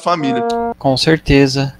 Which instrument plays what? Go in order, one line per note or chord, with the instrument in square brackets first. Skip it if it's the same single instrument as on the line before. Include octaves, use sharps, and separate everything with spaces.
[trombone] A#3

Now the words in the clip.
família. Com certeza.